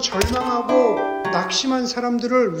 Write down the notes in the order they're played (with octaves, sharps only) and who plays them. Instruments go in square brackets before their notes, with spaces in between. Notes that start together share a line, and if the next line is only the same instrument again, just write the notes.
[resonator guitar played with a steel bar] A3 [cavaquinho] A#4
[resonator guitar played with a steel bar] C4 [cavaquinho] A4
[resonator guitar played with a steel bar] D4 [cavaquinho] E4
[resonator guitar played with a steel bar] G4
F#3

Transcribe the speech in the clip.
절망하고 낙심한 사람들을